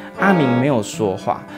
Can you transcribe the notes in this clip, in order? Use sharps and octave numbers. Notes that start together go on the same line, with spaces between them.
F3 G#3 A#3 C#4